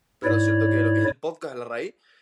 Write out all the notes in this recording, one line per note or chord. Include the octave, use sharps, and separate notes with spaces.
G#2 E4 C#5 D5